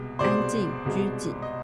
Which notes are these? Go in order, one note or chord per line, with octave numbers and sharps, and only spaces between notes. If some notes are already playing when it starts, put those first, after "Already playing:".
Already playing: C2 B2 G#3
C2 B2 G#3 C5 D5
C2 B2 G#3
D#5